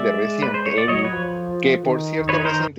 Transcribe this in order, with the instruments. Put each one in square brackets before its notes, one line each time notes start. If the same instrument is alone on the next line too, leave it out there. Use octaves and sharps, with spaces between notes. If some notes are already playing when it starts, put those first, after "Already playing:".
Already playing: [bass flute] G#3 [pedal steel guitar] D5 E5
[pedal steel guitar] B4
C5
C#5
D5
[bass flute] F#3 [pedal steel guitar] C#5 D#5
[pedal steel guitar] B4 C#5
[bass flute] F3
D#3
[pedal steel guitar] B4 C#5
A#4 C5